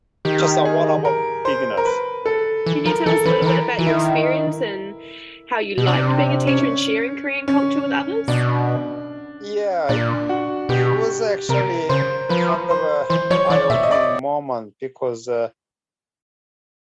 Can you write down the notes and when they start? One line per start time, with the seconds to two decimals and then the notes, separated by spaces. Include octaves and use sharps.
0.25 D#3 G4
0.65 G#4
1.05 A#4
1.45 C5
1.77 A#4
1.85 B4
2.26 A4
2.66 E3
2.86 F3 A#4
3.06 E3 A4
3.25 E3 B4
3.42 D#3
3.46 E3 A#4
3.79 E3
3.86 D#3 E4
5.78 B2
5.87 C3 D4
6.07 C4
6.47 C#4
7.48 C#4
8.28 B2 D4
9.89 A#2 D4
10.29 F#4
10.69 B2 G4
11.49 C3 A#4
11.89 C#3 C5
12.29 F3 B4
12.70 C5
13.10 E3 C5
13.30 F3 C#5
13.50 E3 D5
13.70 A#2 E5
13.83 D#5
13.91 D5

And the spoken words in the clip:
just uh, one of our beginners. Can you tell us a little bit about your experience and how you liked being a teacher and sharing Korean culture with others? Yeah, it was actually kind of a eye-opening moment because uh,